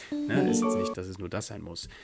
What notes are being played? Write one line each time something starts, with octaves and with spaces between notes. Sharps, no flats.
D4
F#3 G3 D4 F#4
A#3 A4
A4 C#5 C#6 D6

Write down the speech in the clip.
ne, ist jetzt nicht, dass es nur das sein muss.